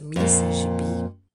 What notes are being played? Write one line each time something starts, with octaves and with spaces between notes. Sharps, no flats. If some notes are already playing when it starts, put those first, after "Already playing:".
F2 A#2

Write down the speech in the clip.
missa e gibi,